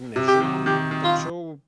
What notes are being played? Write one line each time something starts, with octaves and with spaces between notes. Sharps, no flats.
C3
G4
D#3
D#3 G4
D#3
F4